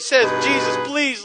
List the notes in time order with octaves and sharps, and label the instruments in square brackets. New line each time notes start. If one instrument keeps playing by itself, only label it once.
[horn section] G2 B2 D#4 G#4 B4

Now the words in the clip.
says, Jesus, please